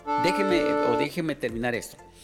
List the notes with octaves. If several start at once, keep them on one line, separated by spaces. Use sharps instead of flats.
D4 A4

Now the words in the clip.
déjeme o déjeme terminar esto.